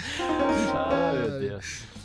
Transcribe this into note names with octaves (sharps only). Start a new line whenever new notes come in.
C4 F4
D#4
C#4 A#4
D#4
C4
C#4 G#5